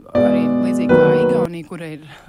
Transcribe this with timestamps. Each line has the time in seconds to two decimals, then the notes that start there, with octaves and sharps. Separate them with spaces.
0.15 B2 G#3 D5
0.89 D#3 F#3 A#3 B4